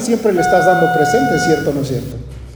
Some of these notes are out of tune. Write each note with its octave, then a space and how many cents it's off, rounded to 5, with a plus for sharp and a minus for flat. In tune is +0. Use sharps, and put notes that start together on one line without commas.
F#5 -25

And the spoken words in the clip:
siempre le estás dando presente, ¿cierto o no es cierto?